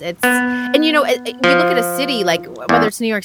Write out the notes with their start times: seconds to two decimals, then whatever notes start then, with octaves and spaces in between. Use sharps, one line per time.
0.23 B3
1.44 F3
2.69 E2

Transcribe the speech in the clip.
It's and you know, it- it- you look at a city like whether it's New York